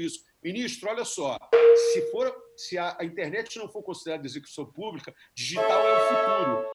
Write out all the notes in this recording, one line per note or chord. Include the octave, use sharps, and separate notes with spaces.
A#4
A4 C#5 E5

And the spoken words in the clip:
isso. Ministro, olha só, se, for, se a, a, internet não for considerada execução pública, digital é o futuro.